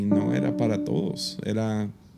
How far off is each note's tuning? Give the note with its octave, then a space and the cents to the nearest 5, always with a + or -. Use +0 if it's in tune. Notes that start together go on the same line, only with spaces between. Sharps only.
F#3 +0 D4 +10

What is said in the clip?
no era para todos, era